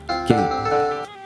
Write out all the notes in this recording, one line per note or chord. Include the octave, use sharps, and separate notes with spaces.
C4 F4
D3
G4
C4
A4
D3